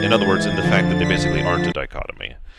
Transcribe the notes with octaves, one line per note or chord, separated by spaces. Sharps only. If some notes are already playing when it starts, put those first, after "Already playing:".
Already playing: G#2 E3 G#6 A6
F2 D3 F3
B6